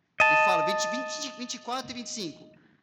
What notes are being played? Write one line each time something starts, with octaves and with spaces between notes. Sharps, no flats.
D#5 A5